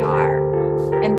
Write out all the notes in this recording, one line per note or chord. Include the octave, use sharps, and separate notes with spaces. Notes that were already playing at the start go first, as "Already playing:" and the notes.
Already playing: D2 D3 A3 G4 A4 A#4 C5
G4 A#4
F4 A4
G4 A#4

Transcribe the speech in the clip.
are? And